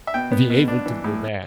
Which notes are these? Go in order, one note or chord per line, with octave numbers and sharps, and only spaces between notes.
E5
B2 G5
B3
B2
D4
E3
A2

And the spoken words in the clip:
be able to go back.